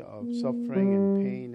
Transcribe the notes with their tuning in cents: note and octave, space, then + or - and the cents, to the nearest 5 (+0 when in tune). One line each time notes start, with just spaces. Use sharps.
A#3 +40
G3 +10